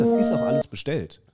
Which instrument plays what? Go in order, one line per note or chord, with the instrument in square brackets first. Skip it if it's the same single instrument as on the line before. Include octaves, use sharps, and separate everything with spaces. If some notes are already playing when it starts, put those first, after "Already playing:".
Already playing: [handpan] A#3
[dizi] F5
D#5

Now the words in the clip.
das ist auch alles bestellt.